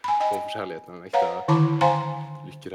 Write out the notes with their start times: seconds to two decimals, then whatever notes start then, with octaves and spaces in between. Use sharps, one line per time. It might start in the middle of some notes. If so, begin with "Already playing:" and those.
0.04 G#5 B5
0.20 D#5 G5 G#5
1.13 B4 C#5 F5 F#5 A#5
1.48 D3 D#3 E4 A5 B5 D6
1.81 C5 F5 G5 G#5 A#5 C6